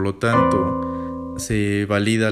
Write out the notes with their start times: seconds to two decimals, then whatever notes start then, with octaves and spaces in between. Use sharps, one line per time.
0.33 E2 C4 B4 D5 C6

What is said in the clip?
lo tanto, se valida